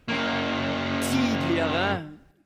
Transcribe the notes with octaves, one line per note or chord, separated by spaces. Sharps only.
F#2 A#3